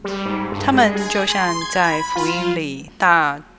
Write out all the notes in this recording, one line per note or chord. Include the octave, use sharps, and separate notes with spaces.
G3
G#2
G2
G#3
G#4
C6
G#6
B5
F4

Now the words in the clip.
他们就像在福音里大